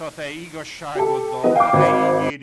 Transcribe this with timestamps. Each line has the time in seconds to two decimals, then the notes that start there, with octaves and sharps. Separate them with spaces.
0.95 G4 A4
1.44 E3 B3 D#5
1.56 F5 G5 D6
1.73 G#1 C5